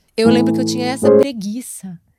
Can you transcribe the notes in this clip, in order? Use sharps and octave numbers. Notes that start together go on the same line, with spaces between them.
A2 E3 A3
A2 G#3 C#4 G#4 C5